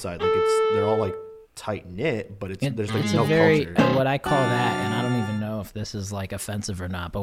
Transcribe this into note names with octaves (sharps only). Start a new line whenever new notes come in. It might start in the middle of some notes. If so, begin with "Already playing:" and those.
A4
A2
G#3
F#2 D#3 A3 C#4 C5
C3 F#3 D4 F#4 A5 D6 F6 A6